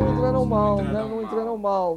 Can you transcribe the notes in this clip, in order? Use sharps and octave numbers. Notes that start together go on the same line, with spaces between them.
C#2 G#2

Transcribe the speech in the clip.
Não entraram mal, não entraram, não, não entraram mal.